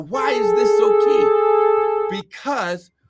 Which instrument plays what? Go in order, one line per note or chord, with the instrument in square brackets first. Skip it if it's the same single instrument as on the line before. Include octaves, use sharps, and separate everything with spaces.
[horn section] G#4 A4